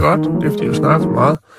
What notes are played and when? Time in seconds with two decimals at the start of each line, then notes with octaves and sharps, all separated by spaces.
0.13 D#3
0.25 E3
0.34 F#3
0.46 G#3
0.59 A#3
0.72 D#3
0.86 E3
1.00 F#3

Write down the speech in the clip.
godt. Det er, fordi du snakker for meget.